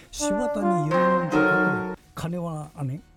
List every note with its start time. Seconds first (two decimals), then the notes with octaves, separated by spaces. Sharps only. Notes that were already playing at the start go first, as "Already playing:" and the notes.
0.21 D4
0.62 F4
0.91 F#3 C4 C5
1.32 F#3 D#4 A4 A#4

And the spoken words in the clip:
柴田に遺言書を書く金はあね、